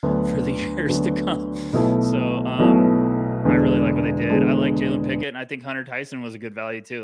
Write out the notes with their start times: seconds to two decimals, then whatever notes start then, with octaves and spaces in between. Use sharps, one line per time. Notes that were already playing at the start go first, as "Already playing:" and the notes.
0.03 D2 D3 F#3 B3
0.88 D2 D3 F#3 B3
1.73 B1 B2 F#3 A3 E4
2.59 B1 B2 F#3 A3 E4
3.44 E1 E2 D3 G#3 D4
4.30 E1 E2 D3 G#3 D4